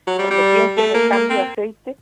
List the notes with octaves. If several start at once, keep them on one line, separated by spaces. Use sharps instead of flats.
F#3
G3
G3
A3
A#3
A#3
C4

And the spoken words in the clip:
cuando pienses en el cambio de aceite,